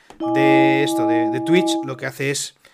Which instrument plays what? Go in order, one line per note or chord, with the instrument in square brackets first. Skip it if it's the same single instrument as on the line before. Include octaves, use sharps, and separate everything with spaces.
[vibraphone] E4 D#5 G#5 D6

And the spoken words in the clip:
de esto, de, de Twitch, lo que hace es